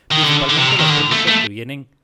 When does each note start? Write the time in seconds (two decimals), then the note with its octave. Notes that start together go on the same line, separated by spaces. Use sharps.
0.12 D#3
0.24 D3
0.50 D3
0.57 C3
0.79 D#3
0.89 D3
1.12 A3
1.28 A3